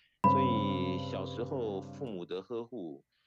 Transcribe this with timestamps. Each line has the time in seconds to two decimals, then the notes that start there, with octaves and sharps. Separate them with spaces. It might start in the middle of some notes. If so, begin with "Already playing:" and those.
0.24 G2 C#3 C4 B5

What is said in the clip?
所以小时候父母的呵护，